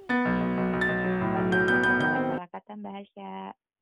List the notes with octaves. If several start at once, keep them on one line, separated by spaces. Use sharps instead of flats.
B3 A6
B1
B1
B1
B1
A6
B1
F#3
A2
B1
F#3 G6
B3 G6
B3 G6
D#3 G6
C4